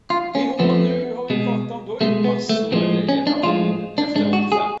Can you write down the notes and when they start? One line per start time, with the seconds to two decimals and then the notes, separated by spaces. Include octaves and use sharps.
0.10 F4
0.35 C#4
0.59 F2 F3 A3 B3
1.30 B2 G#3
2.01 B2 G#3 A3
2.24 B3
2.49 A3
2.72 A2 F3 G#3 B3
3.09 C#4
3.27 D4
3.43 A2 F3 G#3 F4
3.98 D4
4.15 G#2 G#3 D4
4.33 F#4
4.52 G#4